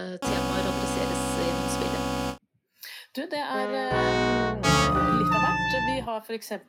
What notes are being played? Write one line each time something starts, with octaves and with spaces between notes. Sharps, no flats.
C2 B3 C#4
G#3
B1 G#3 D#4 F#4
D2 F3 A3 C#4 D6 D#6
D#4 G4 F#6
A5